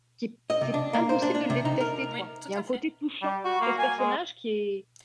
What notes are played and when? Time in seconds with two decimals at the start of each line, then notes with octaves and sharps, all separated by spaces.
0.50 D#5
0.61 C3
0.74 D4
0.93 A#3
1.09 C5
1.22 D4
1.35 D4
1.50 C3
1.65 D#4
1.80 A#4
3.22 G3
3.45 F#4
3.61 A#3
3.78 G#5
3.99 G#3